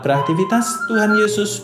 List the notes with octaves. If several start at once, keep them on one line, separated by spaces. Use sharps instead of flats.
B5
C6
E6
E6
F6
G6
F6